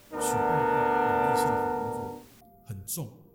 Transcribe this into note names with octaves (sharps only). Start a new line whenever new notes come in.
D2 B3 D4 A#4